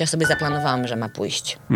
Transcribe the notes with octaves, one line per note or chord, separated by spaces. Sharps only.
F#6
A6
D6
F#5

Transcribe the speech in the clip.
ja sobie zaplanowałam, że ma pójść.